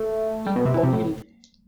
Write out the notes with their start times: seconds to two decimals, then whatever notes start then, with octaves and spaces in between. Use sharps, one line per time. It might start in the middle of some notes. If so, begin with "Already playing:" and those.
Already playing: A3
0.47 G3
0.56 B2
0.65 C3
0.74 E3
0.83 C3
0.93 A2